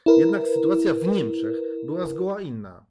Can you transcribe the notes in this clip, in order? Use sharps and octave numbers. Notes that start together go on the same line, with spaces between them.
E4 A#4 B4